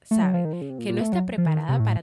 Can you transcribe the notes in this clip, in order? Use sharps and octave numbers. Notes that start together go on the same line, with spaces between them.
A3
F#3
F3
D#3
F3
C#3
C3
A#2
A#2
A3
F#3
F3
D#3
C3
A2